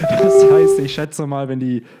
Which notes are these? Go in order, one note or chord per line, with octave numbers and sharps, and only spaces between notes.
E5
G4
G4